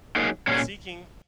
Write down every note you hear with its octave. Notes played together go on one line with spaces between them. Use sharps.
F#3 A#3 D#4 G#4
A#2 F#3 C#4 G#4